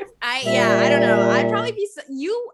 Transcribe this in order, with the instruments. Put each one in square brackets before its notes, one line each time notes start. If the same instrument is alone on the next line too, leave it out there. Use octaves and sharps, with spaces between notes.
[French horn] A#2 [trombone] G3 [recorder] E5